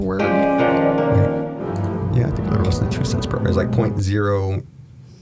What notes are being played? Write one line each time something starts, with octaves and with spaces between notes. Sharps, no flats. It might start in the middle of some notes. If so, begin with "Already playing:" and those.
F3 G#3 C#4 G4 D5
D#3 F3 D4
A#3
G2 D3 E3 F3 G3 A3
C2 B2
G#1 E2 A#2 F#3 G#3 B3
C2 F#2 B2 G3 A3 B3
C3 G#3
B1 G#2 B2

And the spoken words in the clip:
word. Wait, yeah, I think a little less than two cents per word. It's like point zero